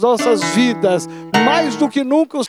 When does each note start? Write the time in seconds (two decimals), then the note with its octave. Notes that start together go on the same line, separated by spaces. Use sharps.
0.19 D4 C#5 E5
0.42 E3
1.34 A2 D#3 A3 A#4 F#5 A#5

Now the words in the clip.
nossas vidas, mais do que nunca,